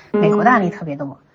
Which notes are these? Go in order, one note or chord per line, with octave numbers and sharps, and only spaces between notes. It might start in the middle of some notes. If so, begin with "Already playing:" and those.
G#3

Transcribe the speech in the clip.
美国的案例特别多。